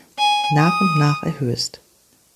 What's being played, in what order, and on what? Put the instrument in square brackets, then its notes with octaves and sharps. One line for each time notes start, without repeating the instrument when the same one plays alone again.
[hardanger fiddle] G#5
D#6